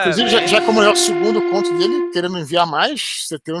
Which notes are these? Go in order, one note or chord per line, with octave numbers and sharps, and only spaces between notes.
F4 F#4